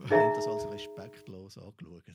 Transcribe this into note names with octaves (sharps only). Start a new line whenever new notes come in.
D#4 G#4 A#4 E5 A#5